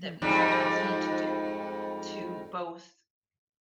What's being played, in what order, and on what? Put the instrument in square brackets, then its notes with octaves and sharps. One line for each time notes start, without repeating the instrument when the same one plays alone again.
[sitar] F2 G#2 G3